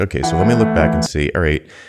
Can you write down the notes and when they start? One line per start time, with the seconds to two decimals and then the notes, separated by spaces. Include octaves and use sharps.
0.23 E3 F#5
0.41 A3
0.60 A3
0.79 E3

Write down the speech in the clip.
Okay, so let me look back and see, all right,